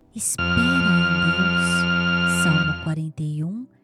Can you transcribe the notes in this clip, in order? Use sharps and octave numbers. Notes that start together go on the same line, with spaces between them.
F2 F6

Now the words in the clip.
Espera em Deus. Salmo 41,